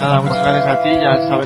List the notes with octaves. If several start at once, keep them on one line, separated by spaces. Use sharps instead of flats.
F#3
E3 F5 G5
E4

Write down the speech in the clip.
nada, muchas gracias a ti, ya sabe